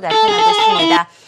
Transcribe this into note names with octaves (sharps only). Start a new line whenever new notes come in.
A4
G#4
A4
G#4
A4
G#4
F4
E4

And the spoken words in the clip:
나타나고 있습니다.